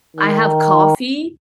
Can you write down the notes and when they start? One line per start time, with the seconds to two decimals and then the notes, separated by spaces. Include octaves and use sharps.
0.17 D#3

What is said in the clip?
I have coffee.